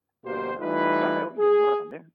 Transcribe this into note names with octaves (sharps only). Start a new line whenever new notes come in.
D2 B2 A#3 F#4 G4 C5
E3 G3 A3 D#4 F4 B4
G#4